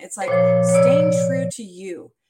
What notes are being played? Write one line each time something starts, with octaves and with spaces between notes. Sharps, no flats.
C5
A#2 F3 C#5
C#5
C3 D5